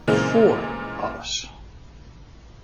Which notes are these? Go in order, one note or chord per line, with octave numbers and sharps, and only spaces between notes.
A#2 C#3 E3 G#3 A#3 C4